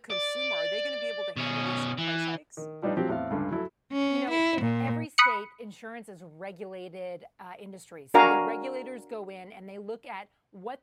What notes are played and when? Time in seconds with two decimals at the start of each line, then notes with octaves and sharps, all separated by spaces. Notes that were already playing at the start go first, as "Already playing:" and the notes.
0.10 D5
1.37 B2 C#4
1.98 E3
2.57 D#3
2.82 F3 G3 D4 D#4 B4
2.97 F3 F#3 C4 G4
3.09 E2 A2 C4 F5
3.30 C#2 G2 D3
3.51 F#3 E4 A4
3.92 C#4
4.30 E4
4.61 A#2
5.18 B5 D#6 F#6 C#7
8.14 D4 F#4 A#4 F5 G#5 A#5